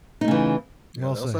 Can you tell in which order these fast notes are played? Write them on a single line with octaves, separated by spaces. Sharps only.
D#4 A3 C#3 E3